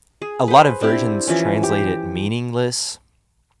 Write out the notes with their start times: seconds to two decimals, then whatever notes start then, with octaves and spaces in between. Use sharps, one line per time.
0.22 G#4
0.48 B4 C5
0.81 C4 D4 E4 G4
1.27 E3 F3 C#4
1.63 G4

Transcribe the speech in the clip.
a lot of versions translate it meaningless,